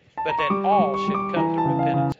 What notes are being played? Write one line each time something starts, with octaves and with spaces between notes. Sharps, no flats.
A5
A#5
C#6
G3 D6
C#6
G3
C#6
G3
D6
E3 A#5
A5
C#3
F5
C#3